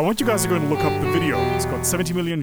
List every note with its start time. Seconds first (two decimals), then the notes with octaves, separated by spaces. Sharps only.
0.18 A2 F#3
0.75 G2 D3 F#3 G4
1.04 F#4
1.32 E2 B2 F#3 G4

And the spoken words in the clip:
want you guys to go and look up the video. It's got 70 million